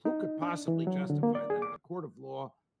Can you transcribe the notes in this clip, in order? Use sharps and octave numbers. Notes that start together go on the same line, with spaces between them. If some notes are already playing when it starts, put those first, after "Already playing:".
D#4
D4
E3
F#3
D3
A#3
D5
G#4
D6